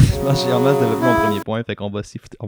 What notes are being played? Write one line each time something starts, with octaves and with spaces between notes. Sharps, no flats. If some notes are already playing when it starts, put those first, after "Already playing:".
C#3 F#3
E4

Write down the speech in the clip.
je pense que j'ai en masse développé mon premier point, fait qu'on va, shifter, on